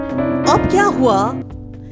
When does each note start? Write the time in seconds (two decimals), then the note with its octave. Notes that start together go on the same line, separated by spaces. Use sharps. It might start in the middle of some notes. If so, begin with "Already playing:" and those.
Already playing: C#4 D#4
0.11 C3
0.18 D4 E4
0.31 C3
0.44 D#4 F4
0.50 F2
0.72 F2
0.91 C3
1.11 C3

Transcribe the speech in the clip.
अब क्या हुआ?